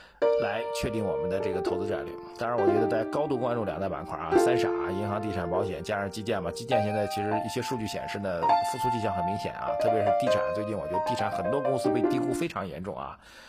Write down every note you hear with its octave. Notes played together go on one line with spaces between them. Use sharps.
A#4 D5
A4
G4
F4 A4
G4
F4
D#4 G4
G4
F4 A4
G4 A#4
D#5 G5
F5 A5
A#5
F5 A5
D5 F5
D#5
D5 F5
D#5
D5 F5
C5 D#5
A#5
A5
G5
F5
C5 D#5
D5 F5
D#4 G4
D4 F4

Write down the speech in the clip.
来确定我们的这个投资战略。当然，我觉得大家高度关注两大板块啊，三傻、银行、地产、保险，加上基建吧。基建现在其实一些数据显示呢，复苏迹象很明显啊。特别是地产，最近我觉得地产很多公司被低估非常严重啊。